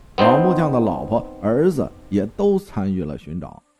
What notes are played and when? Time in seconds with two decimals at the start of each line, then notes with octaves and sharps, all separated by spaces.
0.18 B3 C4 D#4 C5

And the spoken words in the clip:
老木匠的老婆、儿子也都参与了寻找，